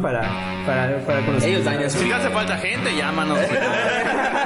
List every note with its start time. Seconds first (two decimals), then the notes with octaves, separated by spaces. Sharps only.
0.23 F#2
1.09 A2
1.95 F#2
2.75 A2
2.81 F#2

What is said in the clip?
Para, para, para conocer. Ellos dañan Si te hace falta gente, llámanos.